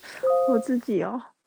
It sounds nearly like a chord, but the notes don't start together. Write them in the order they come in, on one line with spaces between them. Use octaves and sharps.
C5 D#6 F5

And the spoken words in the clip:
我自己哦，